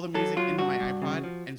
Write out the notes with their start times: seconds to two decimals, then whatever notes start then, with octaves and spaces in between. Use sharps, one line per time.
0.14 F#3 A4
0.36 F#3 F4
0.58 G2 F#4
0.80 G2
1.02 C#3
1.24 F3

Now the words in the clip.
the music into my iPod, and